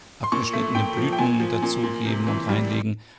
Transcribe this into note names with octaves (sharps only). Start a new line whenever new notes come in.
C6
A#2 C#6
A3
A#2 G5
F3
G5
A#2 G#5
F3
A#2
A#2
C3
E3
G3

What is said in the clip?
abgeschnittene Blüten dazugeben und reinlegen.